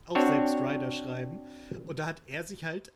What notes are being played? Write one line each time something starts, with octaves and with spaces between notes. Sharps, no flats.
C4 D4 F#4 C#5